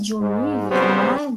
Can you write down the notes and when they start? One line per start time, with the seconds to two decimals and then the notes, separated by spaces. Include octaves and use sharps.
0.20 G#2
0.71 A#1 C#3 G3 B3 C4 C5